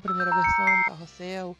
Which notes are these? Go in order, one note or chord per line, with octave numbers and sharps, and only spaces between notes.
E6
G6
A#5
C#7
C7